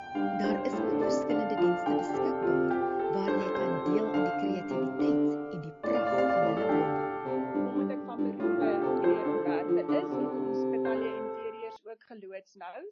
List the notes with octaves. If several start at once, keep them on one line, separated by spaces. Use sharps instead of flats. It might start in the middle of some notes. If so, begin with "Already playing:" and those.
Already playing: G5
G2 F5
G2 C5
A2 A4
D3
C3 D5
D3 F5
F3 F5
D3 G5
G4
C3 A4
C3 F4
G4
A4
G2 C5
A4
C3 C5
D3
D3 F5
G2
C3
D3
A2 D5
F5
D5
C3
F5
D5
A2
A4
D3 G4
C3
G2
G2
G2
A2 F4
D3 G4
C3 A4
F3 C5
D3 A4
D3
F3
D3
C3
D3
C3
C5
A4